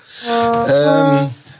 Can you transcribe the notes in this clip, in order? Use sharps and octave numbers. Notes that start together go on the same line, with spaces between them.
A#3
C#4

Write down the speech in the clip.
Um,